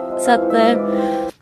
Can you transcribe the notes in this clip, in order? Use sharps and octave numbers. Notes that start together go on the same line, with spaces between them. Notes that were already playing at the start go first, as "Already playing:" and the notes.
Already playing: C3 F3 E5
G#3
E3 F5
G#2
E5
G#2
E3 D5
G3
C5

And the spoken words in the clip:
Så att, eh,